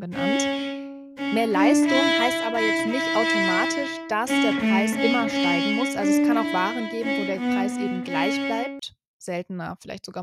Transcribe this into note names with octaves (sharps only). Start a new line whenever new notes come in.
C#4
C#4
D4
E4
E4
E4
C#4
A3
C#4
C#4
D4
E4
C#4
B3
B3
C#4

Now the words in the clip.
genannt. Mehr Leistung heißt aber jetzt nicht automatisch, dass der Preis immer steigen muss. Also es kann auch Waren geben, wo der Preis eben gleich bleibt, seltener vielleicht sogar